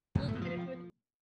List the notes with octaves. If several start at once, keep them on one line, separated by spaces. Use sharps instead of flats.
G2
C#3
A3
B2
F3